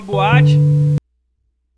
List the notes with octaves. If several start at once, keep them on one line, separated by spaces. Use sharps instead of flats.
D3 B4
D3